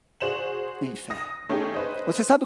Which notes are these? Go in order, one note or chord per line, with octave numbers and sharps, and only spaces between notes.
F#4 G#4 C5 E7 F#7
D#6 A#6
A3 C#4 D#4 G4 G#4
B4 C5 D#5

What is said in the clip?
em fé. Você sabe